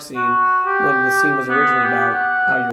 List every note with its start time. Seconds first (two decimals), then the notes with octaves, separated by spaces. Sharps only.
0.16 F#4
0.66 G4
1.49 B3
1.84 G4
2.12 F#5